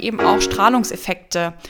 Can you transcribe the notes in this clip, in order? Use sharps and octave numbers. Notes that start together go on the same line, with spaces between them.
C#4 E4 F#4 G#4 A#4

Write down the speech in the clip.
eben auch Strahlungseffekte